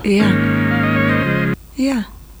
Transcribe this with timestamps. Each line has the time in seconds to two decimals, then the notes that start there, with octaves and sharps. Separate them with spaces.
0.20 G#2 D#3 A#3 C#4
0.71 F5
0.83 D#5
0.96 C#5
1.09 C5 D#5
1.22 C#3 F3 G#3